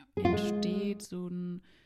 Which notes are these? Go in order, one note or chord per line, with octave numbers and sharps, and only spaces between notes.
G#4
F4
G#3